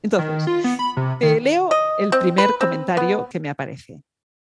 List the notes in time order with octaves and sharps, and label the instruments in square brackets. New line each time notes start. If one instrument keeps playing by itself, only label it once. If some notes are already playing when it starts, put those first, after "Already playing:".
[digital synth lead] D#3
F4
B3
B5
C3
D#3
[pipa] D#5
C4
B4
C4
B3